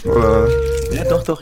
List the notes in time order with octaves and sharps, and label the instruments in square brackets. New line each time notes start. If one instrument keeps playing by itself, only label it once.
[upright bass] G1 C#2 [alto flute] A#4
[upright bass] A#1 E2
[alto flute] C5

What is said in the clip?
Oder? Ja, doch, doch.